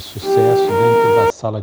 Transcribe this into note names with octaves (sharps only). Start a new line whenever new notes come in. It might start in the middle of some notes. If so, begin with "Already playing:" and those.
G4
A#4